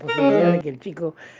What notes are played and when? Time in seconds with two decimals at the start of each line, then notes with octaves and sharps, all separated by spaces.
0.08 A#4
0.19 C#4
0.30 G#3
0.40 F3